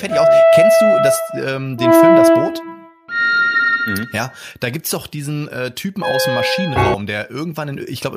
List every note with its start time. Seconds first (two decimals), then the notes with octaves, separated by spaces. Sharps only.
0.12 E5
1.81 E4
3.12 F6 A#6
6.02 C5 G#5
6.76 C2 F#4 G#5 C#6